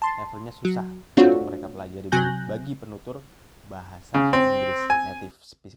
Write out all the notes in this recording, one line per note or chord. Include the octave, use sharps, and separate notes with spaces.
A5 C6
F#3
A3 C4 D4 F4 F#4 C#5
C3 F#3 G#5 F#6 G6 A#6
C#3
C4
G#5